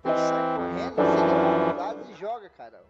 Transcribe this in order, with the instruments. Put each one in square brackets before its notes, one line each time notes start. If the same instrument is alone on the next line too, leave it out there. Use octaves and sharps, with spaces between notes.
[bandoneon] E3 C4 [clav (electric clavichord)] G4 D#5
[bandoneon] F2
[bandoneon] F#2 E3 F3 [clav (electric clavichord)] G3 D4 A4